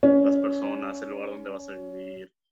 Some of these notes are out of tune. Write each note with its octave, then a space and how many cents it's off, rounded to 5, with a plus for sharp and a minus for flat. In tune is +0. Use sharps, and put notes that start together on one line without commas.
C#4 +20